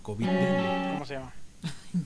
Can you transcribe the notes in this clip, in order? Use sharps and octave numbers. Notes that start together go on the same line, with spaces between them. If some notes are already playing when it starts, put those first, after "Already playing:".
G2 F#3 G3 C#4
G4 A4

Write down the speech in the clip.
COVID dengue. ¿Cómo se llama?